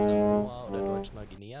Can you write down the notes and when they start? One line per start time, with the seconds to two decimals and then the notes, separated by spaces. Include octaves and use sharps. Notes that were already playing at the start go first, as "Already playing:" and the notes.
Already playing: G#2 G#3
0.67 G2 G3